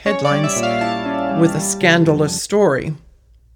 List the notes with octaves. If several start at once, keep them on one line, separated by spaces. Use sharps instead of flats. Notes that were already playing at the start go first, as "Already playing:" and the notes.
C#4 C#5
D5
G3
E5
A#2
F5
E4 A5
C#4
G3
G3
C#3
F2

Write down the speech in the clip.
headlines with a scandalous story.